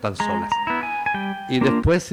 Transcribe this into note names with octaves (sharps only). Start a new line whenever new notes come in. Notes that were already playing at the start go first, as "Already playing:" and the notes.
G#3 A#5
A#5
B3 E4
G#5
G#5
G3 G5
A#3 D4 F4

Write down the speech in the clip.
tan solas y después